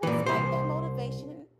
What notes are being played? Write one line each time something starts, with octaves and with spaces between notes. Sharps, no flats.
A#2 E3
C2 C5